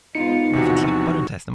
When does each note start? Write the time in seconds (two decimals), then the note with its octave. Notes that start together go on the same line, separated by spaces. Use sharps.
0.15 G#2 B3 D#4 F4 C#7
0.53 E2 C3 F3 F#4